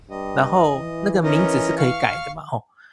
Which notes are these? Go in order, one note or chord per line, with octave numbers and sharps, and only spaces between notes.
G2 D#5
E3
C#4 A#4 D#5
F5 C#6 F6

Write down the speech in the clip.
然后那个名字是可以改的嘛，吼。